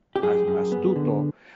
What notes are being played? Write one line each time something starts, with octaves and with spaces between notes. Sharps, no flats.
G4
F#2 G#4
F#2
B3
D3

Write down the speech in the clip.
astuto,